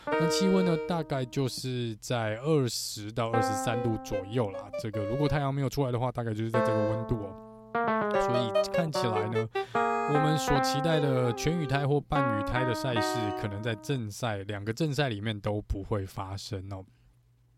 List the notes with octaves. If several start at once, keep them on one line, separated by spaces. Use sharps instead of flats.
D4
D#4 A#4
C4 B4
B4
C5
C#5
D5
C#5
A3 C5
A#3
A3
G#3
G3 C#5
D#5
D#5
C#5
F#3 D5
A4
A4
G4
A#3 G#4
C4
B3
C4
B4
A#4
A4
G#4
G4
C#4
D#4
D#4 F#4